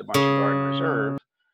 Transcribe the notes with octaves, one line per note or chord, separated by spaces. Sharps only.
C#3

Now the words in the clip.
a bunch of guard and reserve,